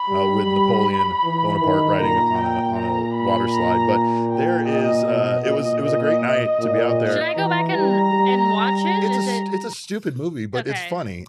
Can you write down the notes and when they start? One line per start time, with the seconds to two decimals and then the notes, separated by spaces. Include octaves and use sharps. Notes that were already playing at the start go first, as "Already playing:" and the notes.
Already playing: B5
0.08 G3
0.46 G3
1.24 E3
1.61 D#3
2.00 A#2 A#5
2.38 G5
2.77 A#5
3.14 B5
3.53 A#5
4.30 G5
4.68 D#5
5.06 B2 D#5
5.44 A#2
5.83 A#2
6.60 A#2
7.36 E3 A#5
7.75 G3
8.13 G3